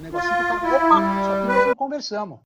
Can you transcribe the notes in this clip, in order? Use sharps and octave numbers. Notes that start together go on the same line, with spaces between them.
F4
E4
G3
B4